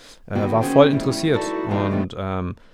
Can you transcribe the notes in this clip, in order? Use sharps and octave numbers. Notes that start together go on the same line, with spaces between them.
D2 D#3 B3 F#4 G#4 G5
C#4 G#4 C5 G5
F2 G3 A3 E4
D#4 E4 F#4 A4 B4 D5
G2 E3 G#3 D4 D#4
G#2 D#3 A3 B3